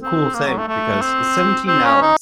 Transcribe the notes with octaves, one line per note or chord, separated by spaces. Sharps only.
C4
A#3
F#3
A3
A3
C4
C4
C#4
D#4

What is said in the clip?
cool thing because the 17 hours,